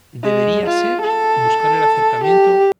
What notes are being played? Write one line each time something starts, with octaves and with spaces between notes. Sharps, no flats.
G#3
F4
A4
G4